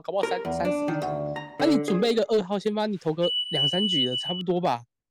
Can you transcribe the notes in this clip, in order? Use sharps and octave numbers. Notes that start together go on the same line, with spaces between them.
A#4
E2
D4
D#3
D2
A#5
D3
G#4
F#7